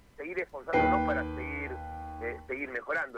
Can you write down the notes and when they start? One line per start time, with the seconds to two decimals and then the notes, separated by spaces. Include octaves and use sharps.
0.73 D#2 B4 G5 C7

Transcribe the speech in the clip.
seguir esforzándonos para seguir eh, seguir mejorando.